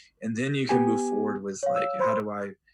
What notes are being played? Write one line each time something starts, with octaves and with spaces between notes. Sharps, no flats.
B3 G4 G#5
C#5 F5
E6
C5 B5 C6